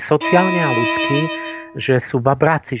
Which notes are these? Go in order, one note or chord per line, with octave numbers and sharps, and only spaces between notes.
E4 D#5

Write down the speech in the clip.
sociálne a ľudský, že sú babráci,